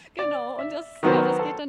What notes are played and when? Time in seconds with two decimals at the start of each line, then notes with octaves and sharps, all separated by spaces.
0.19 D5
0.59 E5
1.03 D#3 F#3 B3 F#4 A#4 C5
1.39 A4